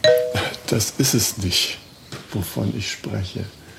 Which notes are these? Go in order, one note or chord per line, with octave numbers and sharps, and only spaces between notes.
B4 D#5